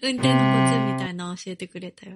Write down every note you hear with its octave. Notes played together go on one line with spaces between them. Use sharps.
C3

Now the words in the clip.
運転のコツみたいなの教えてくれたよ。